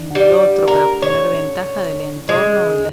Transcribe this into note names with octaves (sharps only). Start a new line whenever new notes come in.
G3
A#4
C#5
G#3